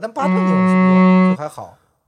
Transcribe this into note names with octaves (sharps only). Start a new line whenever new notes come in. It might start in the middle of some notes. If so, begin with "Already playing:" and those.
F#3